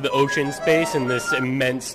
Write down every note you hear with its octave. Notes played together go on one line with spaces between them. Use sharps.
B5
G#6
G5
E5
A#5
F6
G5